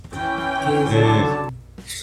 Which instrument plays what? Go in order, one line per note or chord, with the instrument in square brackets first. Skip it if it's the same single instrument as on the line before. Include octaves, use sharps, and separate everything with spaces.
[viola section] E3 C#4 G5
D3 F#3 A4 C#5 D5 A5